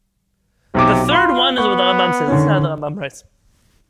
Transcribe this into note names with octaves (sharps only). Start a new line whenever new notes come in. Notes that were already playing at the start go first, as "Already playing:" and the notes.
B1 C3 D6
F4 B5 C6
B3 C#6
D3 D#3 C#4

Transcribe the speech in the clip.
The third one is what the Rambam says. Listen how the Rambam writes.